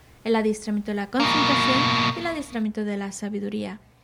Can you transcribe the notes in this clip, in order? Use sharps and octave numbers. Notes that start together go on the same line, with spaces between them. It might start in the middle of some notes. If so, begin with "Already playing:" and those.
B2 A#3